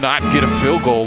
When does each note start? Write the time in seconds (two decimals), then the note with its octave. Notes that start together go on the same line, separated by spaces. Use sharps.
0.19 E2 D3 F#3 A3 G#4
0.49 A4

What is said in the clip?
not get a field goal